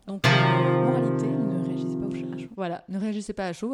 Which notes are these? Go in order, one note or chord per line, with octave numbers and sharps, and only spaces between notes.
C3 D#3 F3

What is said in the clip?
Donc, euh, moralité, ne réagissez pas à chaud. Voilà, ne réagissez pas à chaud.